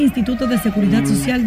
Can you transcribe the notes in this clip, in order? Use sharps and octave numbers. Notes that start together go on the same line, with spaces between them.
D#5
C#3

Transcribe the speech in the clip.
Instituto de Seguridad Social